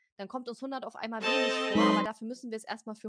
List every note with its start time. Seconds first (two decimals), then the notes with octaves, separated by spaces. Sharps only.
1.22 C4 A4 D#5 A5
1.75 F#3 G#3 D#4 B4 C6